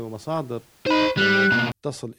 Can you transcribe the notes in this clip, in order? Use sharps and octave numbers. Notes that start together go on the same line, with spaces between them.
D#4 C5 B5
G3 F#6
B2 A#3